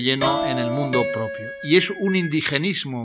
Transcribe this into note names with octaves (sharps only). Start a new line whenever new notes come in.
D4 E4 D5 E5 F5
C#5 G#6